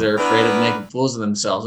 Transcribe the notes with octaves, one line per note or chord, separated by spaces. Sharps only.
E3 B3 D4 A#4 B4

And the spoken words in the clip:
they're afraid of making fools of themselves.